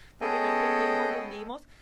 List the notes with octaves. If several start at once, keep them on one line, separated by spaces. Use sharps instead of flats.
B3 C#4 G#4 A4 D#5 G5